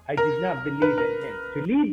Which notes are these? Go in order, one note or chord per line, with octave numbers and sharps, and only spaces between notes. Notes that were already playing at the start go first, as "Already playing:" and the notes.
A#4
B4
A#4